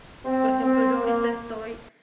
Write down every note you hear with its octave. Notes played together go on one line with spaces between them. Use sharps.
C4
C4
A#3